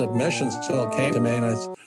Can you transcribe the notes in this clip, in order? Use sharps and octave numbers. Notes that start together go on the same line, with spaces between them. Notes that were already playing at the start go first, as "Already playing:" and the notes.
Already playing: F#3
A#2 A5
G5
D4
F#5
A3
D#5
G2 D#5
A#3
D#5
F#3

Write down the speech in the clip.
of mission still came to me. And I,